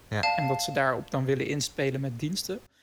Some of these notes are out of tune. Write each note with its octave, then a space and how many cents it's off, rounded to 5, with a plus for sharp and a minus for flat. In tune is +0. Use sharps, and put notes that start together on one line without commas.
D5 +0 F5 +0 A5 +0